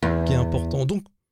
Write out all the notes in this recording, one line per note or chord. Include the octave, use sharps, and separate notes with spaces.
E2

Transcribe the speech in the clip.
qui est important. Donc